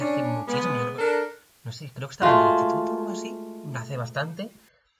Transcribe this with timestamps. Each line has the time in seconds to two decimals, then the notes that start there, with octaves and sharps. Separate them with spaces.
0.01 C#4 D4
0.48 G#3 B3
0.98 D4 A4 A#4
2.22 G#3 A3 F4 F#4